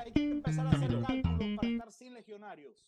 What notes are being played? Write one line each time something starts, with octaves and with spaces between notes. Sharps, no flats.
D4
D#3
C#3
A#2
C4
E2
G#3
A#3